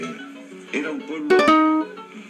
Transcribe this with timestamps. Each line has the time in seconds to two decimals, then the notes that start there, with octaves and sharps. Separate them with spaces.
1.30 F#4
1.39 D5
1.48 D#4